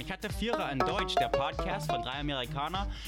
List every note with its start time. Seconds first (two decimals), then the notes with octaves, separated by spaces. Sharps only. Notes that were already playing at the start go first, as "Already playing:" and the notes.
0.53 D#4
0.80 F#3
0.99 F#3
1.17 F5
1.34 C#5
1.59 E3
1.71 D4
1.89 F4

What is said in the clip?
Ich hatte Vierer in Deutsch. Der Podcast von drei Amerikaner.